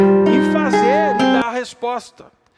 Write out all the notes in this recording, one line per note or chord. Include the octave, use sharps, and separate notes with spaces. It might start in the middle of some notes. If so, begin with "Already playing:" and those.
Already playing: F3 G3
D#4
G#4
C4